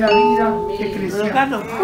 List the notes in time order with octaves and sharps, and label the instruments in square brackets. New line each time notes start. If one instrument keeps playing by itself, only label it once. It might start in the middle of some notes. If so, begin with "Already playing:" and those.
[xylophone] G#4 A5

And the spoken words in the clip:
la vida eclesial.